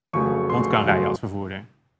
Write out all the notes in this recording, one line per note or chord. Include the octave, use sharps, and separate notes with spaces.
F1 F2 C#3 F#3 A3 C#6
C6
F1 F2 C#3 F#3 A3